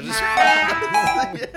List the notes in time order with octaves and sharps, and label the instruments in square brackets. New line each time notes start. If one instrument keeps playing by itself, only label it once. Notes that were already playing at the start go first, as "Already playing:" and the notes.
[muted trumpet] A3
[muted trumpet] D#4 [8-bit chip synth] F#5
[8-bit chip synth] G#5
[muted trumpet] E4
[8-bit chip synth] G#5
G5